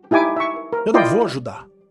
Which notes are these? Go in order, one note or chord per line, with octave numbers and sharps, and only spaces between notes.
D#4 E4 G4 G#5 D6
E5 C#6
A#4
E4 F4 D5 D#5 G5 C6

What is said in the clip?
Eu não vou ajudar.